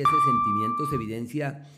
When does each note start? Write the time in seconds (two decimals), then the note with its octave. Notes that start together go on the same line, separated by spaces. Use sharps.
0.05 D6